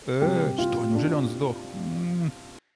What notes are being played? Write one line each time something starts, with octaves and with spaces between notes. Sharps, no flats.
C3 G3 G4
F4
D4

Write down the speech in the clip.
Э, что, неужели он сдох? М-м-м.